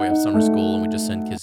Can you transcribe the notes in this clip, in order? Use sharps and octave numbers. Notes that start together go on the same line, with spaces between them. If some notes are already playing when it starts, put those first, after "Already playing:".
Already playing: D#4 F#5
D#4
A3